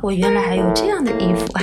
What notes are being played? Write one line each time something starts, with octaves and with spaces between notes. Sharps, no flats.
A#4
A2
A2 A#3